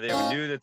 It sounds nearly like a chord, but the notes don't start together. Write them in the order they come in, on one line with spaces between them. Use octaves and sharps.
F3 C#4 D#4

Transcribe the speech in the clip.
they knew that